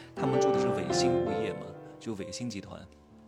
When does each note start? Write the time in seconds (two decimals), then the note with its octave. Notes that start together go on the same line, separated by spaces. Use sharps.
0.17 C2 C3 G4
0.26 A4
0.33 D4 G4
0.54 C2 C3
0.90 F2 D3 C4 F4
1.26 D3 F4 A4